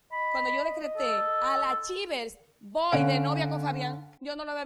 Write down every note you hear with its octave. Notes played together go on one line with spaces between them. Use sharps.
D#5 B5
A4
D3 C#4 F5 F#5 D7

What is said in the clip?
cuando yo decreté a la Chivers, voy de novia con Fabián, yo no lo había